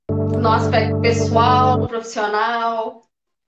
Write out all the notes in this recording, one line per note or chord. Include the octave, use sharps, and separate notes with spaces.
G2 D3 A3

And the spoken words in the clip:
No aspecto pessoal, no profissional?